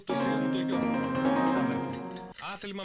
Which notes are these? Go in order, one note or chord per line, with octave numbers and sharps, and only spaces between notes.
C#3 A#3 C#4
C4
D#3
D#3
F2 A#3
A#3
C#3 C4
C4
D#2 C4
A#3 C#4
F#3 C4 D#4
C4
C#3 A#3
F3
F#3